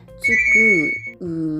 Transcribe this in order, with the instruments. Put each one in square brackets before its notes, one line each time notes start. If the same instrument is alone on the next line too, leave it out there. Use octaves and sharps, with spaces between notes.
[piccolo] C#7
B6
D7
C#7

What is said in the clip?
着く